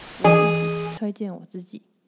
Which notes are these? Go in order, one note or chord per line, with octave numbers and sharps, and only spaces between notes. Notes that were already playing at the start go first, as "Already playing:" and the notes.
E3 G#4